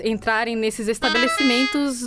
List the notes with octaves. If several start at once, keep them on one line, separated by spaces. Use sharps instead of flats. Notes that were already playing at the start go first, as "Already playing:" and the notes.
D#4
E4
E5
G#4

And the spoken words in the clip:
entrarem nesses estabelecimentos